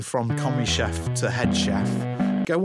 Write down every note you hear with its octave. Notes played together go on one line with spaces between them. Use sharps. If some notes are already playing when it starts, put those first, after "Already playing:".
D3
E2
B2
E2 G3 B3
B2
G3 B3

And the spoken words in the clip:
from commis chef to head chef. Go